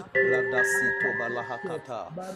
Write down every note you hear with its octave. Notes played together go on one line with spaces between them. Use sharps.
G4 C5 A6 B6
G#6 A#6
A6 B6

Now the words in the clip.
Radasito balahakata.